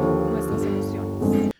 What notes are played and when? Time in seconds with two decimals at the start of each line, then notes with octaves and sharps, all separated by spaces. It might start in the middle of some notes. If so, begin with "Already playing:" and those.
Already playing: D#2 D3 F3
0.49 G1 G2 D3
1.21 G1 F2 D3 G#3